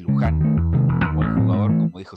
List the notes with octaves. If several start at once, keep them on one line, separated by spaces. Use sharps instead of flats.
C#3 G#3
D#2
D#3 A3
E2
C3 D#3 G#3
E1
D#2 D#3
A1
A2 F#3 C4
G#2
E3 A3